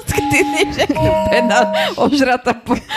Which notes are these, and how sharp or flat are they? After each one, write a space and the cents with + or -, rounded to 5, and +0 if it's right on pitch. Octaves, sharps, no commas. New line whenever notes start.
D4 +0 G#5 +0
G3 +0 D#5 +20 A#5 +25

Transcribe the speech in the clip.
Ty vieš, jak pena ožrata po,